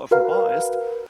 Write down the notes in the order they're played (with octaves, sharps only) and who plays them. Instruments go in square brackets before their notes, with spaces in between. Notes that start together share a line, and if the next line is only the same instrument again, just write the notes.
[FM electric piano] F#4 A#4 B4 F5